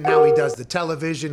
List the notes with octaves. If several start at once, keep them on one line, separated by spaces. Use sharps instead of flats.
G4 A#4 F#5